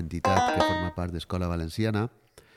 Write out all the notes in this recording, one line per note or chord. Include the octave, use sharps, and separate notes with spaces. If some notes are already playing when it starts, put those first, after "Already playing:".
C4
B3
D#3
D#4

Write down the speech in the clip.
entitat que forma part d'Escola Valenciana,